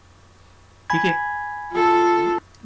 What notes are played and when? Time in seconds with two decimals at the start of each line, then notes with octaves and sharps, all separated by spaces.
0.90 G#5 B5 G#6
1.72 F4 A4